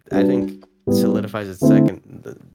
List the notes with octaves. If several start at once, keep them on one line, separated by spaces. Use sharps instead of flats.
G3 D4 F#4 B4
A2 G3 B3
D3 A3 C4 E4